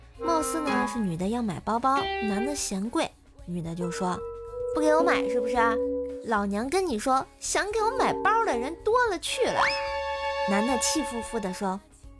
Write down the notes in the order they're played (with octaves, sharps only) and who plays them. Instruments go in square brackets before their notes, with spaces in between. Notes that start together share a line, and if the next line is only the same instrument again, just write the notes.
[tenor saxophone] C4 [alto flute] A#4
[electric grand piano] G#3 G#4 [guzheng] C#5 G#5 [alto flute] B5
[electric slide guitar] G4
[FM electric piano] A#4 B5 E6
[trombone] B4
[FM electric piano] C#4
[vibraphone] C#4 G4 A#4 A5 B5
[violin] C#5 A5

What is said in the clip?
貌似呢是女的要买包包，男的嫌贵，女的就说：“不给我买是不是？老娘跟你说，想给我买包的人多了去了。”男的气呼呼的说